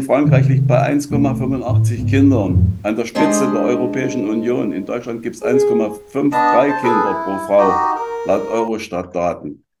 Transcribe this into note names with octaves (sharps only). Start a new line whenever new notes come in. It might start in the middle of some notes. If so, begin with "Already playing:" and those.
C3 D#3
D1 B2 A3
A2
C#2 G#2 B3
D1 F2 G#2 F3
G#3 D4 G4 C5 D#5
G#4
B3 D4 D#5 A5
C5 A5
G#4 A4 B4
E4
D#4 F#4 G4 D#5
A#4